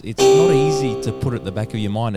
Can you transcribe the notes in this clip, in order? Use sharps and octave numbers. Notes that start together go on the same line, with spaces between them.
C2 C#4 G4